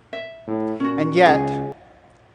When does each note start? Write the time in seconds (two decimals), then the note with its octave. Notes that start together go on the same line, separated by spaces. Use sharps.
0.13 E5
0.47 A2
0.80 A#2 C#4 F#4
1.26 C#2 G#4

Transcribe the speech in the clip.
And yet,